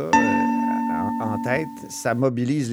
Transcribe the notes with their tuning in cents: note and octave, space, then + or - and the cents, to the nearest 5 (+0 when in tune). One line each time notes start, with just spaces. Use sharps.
A#3 +25 C#4 +45 A5 +30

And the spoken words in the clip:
euh, en, en tête, ça mobilise